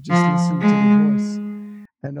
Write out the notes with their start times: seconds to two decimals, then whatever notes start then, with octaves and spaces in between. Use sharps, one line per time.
0.10 F3
0.61 G#3